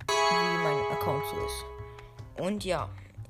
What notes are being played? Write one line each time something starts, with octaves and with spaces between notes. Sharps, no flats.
G#4 E5 B5 C#6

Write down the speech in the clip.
wie mein Account so ist. Und ja,